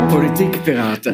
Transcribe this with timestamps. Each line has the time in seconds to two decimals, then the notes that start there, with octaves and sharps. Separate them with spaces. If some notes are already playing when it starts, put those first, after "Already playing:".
Already playing: E2 E3 B3 B4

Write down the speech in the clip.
der Politikberater.